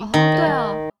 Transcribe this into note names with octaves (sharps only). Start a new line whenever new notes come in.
D#3